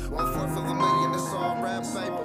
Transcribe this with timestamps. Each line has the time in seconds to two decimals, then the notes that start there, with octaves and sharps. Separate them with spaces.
0.18 C3 D#6
0.34 D#3
0.49 F2
0.64 F2
0.80 C3 C6
0.95 D#3
1.10 F2
1.26 F2
1.41 A#2 F5
1.57 A#3
1.72 A#1
1.87 D#4
2.02 A#2 D#5